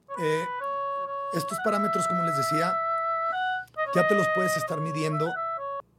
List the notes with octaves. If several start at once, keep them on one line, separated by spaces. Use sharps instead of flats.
C#5
B4
C#5
C#5
E5
F#5
E5
F#5
D#5
C#5
D#5
D#5
C#5
E5
F#5
E5
C#5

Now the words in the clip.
Eh, estos parámetros, como les decía, ya te los puedes estar midiendo